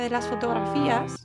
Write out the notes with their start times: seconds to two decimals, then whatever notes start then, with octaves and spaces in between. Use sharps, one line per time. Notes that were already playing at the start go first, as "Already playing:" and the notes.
Already playing: E2
0.17 E2 G#3
0.47 E3 G3
0.76 C3